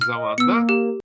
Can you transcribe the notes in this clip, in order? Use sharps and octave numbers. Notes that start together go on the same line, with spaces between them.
F6
D#5
B3 E6 C#7
A#3
G4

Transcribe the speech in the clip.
zamanda.